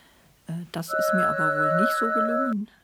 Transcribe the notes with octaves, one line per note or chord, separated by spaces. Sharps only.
C#5 D#5 E6 F#6